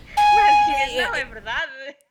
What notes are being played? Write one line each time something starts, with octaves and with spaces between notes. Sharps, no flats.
G#5